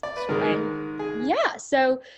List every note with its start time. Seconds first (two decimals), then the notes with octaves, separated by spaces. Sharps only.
0.03 D5
0.17 B4
0.28 G#2 D#3 G#3 A#4
0.99 G#4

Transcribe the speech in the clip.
Sweet. Um, yeah, so